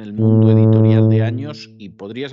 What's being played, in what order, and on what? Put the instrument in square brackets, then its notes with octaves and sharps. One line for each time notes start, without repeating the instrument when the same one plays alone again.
[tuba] A2